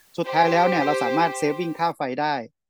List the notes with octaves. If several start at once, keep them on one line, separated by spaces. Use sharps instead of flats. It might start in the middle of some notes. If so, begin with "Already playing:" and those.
G4 C5